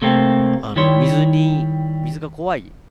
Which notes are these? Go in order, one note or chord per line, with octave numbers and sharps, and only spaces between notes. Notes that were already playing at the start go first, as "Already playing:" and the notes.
C3 A3 A#3 C4
D#3 G3 E4 C#5 C6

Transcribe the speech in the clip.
あの、水に、水が怖い